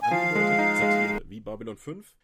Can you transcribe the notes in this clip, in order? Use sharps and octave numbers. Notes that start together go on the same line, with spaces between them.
G#5
F3 F5
G#3
D#4
G#3